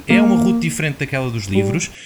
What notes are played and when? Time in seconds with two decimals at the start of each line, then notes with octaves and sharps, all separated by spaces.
0.10 A#3
1.55 G3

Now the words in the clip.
é uma Ruth diferente daquela dos livros